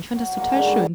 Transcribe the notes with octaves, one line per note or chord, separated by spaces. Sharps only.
F#3
B2 A#3 F#4 C#5
G#2 D3 F#5
G3